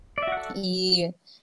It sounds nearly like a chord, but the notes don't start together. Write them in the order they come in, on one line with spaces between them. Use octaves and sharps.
D5 E5 F#4 F#5 A4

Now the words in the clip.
E